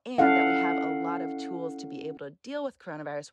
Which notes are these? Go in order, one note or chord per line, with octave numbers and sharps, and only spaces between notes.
C#4 E4 A4 F5 F#5